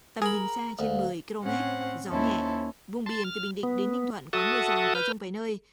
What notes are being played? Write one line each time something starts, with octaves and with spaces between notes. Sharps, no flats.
G#4 A#4 A#5 B5
D2 F5
A2 C4 C#4 C5 F#5
D#2 C#4 E4 A4 C5
A5 C6
F6
B3
F#4 A4 E5 F#5 A5 D#6
B4 F6 G6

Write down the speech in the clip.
tầm nhìn xa trên 10 km, gió nhẹ. Vùng biển từ Bình Định đến Ninh Thuận có mưa rào và rông vài nơi,